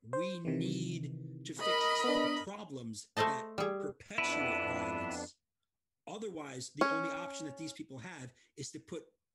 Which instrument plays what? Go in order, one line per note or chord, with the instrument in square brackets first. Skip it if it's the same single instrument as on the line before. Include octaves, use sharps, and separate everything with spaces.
[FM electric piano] C5
C3 D#3 E3
[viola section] A#4 D#5 B5
[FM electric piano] B3 D4
[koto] A3 A4 C5 D#5 A5
G3 G#4
[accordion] F2 B3 D4 [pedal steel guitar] E4 B4
[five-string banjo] C#4